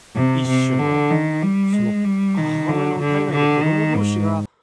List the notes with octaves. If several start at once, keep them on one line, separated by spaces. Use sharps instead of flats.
C3
C3
D3
D#3
G3
G#3
G3
D#3
D3
D3
D3
D#3
G#2